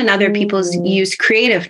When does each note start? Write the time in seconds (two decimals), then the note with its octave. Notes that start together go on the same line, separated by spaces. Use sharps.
0.17 G#3
0.55 F3